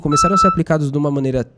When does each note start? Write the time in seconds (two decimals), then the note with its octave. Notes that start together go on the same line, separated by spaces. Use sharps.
0.11 E6